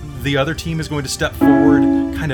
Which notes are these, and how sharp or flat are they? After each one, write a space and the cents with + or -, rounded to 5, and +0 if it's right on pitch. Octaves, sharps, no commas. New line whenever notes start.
C#4 -5 E4 +0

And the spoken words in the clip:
the other team is going to step forward, kind